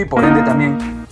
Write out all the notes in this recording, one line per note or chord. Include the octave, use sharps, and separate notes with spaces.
A#3
D#4
A#3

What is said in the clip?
y por ende también